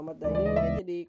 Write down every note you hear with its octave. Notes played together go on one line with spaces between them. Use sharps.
D2 C#3 E3 G#3 D5
D5
D#5
E5